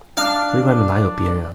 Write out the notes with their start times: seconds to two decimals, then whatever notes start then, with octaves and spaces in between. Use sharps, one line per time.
0.17 D4 F5